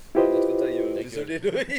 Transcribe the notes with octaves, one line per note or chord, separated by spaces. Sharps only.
E4 F4 G4 B4 C5 D#5